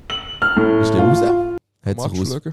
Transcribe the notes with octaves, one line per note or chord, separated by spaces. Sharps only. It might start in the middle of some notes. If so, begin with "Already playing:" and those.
F#7
F6
A2
F4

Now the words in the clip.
ist dann raus, hat sich aus.